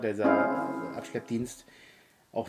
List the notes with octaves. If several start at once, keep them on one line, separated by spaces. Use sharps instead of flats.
C4 C#4 E4 G#4 C5 F5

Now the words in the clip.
dieser äh, Abschleppdienst, auch